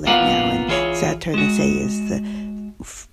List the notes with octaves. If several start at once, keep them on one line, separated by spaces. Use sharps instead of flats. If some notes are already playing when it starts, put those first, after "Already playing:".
A#3 B3 F4 F#5
E3 F4 G#4 C#5
G#3 F#4